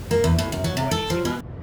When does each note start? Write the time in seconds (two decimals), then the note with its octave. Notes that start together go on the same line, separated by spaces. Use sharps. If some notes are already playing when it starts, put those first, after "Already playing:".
0.11 A#3
0.24 E2
0.38 A2
0.52 F#2
0.64 F#3
0.77 C3
0.91 A4
1.10 F3
1.25 B2